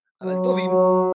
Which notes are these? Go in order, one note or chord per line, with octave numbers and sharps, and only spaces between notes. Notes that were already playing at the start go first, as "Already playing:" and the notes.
F#3
F#3